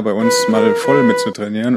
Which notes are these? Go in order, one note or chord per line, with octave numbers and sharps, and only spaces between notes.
B4
A#4
B4